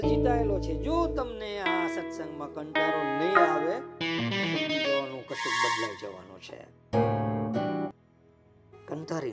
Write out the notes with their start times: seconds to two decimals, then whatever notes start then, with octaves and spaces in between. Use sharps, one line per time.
0.03 A1 D4 D#4 A4
1.66 E4
2.75 D#4 G#4
3.35 F4 D#5
4.01 E3
4.18 A#2
4.31 G3
4.43 E3
4.55 D#4
4.69 D#4
4.85 C#5
5.27 A#5 C6 C#6 G#6 A6 B6
6.93 D2 A2 C3 A#3 A#4 G#5
7.54 E3 G3 D4 E4 F#4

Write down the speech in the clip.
જીતાયેલો છે. જો તમને આ સત્સંગમાં કંટારો નહીં આવે, તો સમજી જવાનું, કશુંક બદલાઈ જવાનું છે. કંટારી